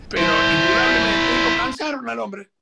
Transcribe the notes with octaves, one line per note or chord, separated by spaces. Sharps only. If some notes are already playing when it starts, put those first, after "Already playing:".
E4 C5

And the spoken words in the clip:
Pero indudablemente lo cansaron al hombre.